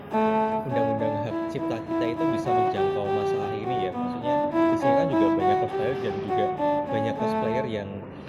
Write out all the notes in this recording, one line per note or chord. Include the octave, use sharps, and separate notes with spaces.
A3
C#4
D4
E4
E4
E4
E4
F#4
G4
G4
F#4
B3
D4
E4
C#4
E4
F#4
G4
F#4
D4
C#4
A3